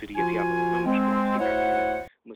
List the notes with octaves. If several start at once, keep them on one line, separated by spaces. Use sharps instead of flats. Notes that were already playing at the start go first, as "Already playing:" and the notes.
F3 F4 F#4 G#5
G#3 C4
D2 E4 C5 C#5 F#5